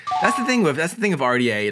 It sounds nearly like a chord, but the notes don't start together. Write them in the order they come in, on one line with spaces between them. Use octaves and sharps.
D6 F#5 A5 G#5 C#6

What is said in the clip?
that's the thing with that's the thing of RDA.